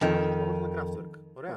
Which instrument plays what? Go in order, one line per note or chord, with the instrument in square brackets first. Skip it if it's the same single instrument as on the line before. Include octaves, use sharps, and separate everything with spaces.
[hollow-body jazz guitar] F2 D#3